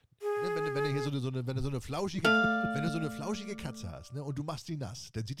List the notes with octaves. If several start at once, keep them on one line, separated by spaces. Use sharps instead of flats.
G#4
A3 D5 F5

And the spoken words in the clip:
Ne, wenn, du- wenn du hier so eine, so eine, wenn du so eine flauschige, wenn du so eine flauschige Katze hast, ne, und du machst die nass, dann sieht